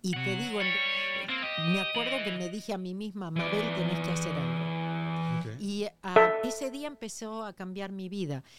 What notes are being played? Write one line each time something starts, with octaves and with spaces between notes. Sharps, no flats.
C#5 F#5
G3 C#5
A#3 C4
G4 D#5
E3
E3 D5
A4 E5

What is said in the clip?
Y te digo, en- me acuerdo que me dije a mí misma, Mabel, tenés que hacer algo. Ok. Y ah, ese día empezó a cambiar mi vida.